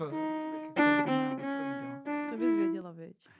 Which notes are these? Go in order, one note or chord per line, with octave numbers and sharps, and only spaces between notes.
D#4
D4
C4
C#4
D4
E4